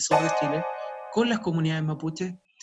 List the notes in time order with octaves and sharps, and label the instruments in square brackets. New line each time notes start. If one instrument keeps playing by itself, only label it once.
[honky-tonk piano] C5 D5 D#5 F#5 G#5 A5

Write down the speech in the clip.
sur de Chile, con las comunidades mapuches,